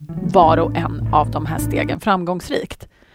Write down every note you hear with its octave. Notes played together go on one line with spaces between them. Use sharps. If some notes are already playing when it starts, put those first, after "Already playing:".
Already playing: D3 B3
E3
F#3
A3
B3
A1 A2 D4
A1 A2
A1 A2 D4
D4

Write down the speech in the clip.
var och en av de här stegen framgångsrikt.